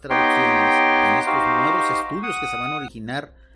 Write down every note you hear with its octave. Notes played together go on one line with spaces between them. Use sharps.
B3 D#4 G4 C#5 G5 C6
D#4 F#4 G4 C5 F5
F#5 D#6